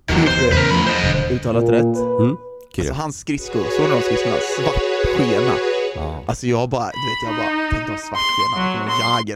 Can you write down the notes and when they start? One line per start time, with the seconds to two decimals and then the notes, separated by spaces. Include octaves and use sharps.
0.09 E2 D#3 F#3
0.27 C5
0.52 E2 C#3 A#4 B4
0.71 D2 F3 B5
0.87 C5 D#5
1.03 E1 D3
1.52 A#2
1.93 B4
3.34 F#4 G#4 B4 C#5
6.92 B5
7.27 D#4
8.16 C6
8.56 F#3
8.88 C6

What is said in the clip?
Kyrre, uttalat rätt. Mm. Kyrre. Alltså hans skridskor, såg ni de skridskorna? Svart skena. Ja. Alltså jag bara, du vet jag bara tänkte ha svart skena. Jag kommer ihåg Jäger